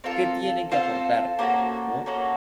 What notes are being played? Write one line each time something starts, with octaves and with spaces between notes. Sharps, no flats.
C4 F4 A4 A#4
C4 F4 A4 C5
A#3 C#4 F#4 A4 C5
A#3 C#4 F#4 A4 C#5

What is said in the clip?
¿Qué tienen que aportar? ¿No?